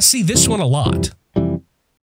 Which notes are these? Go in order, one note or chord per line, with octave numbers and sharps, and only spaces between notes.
F2 C3 E3 G3
F2 C3 E3 G3
F2 C3 E3 G3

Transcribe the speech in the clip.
see this one a lot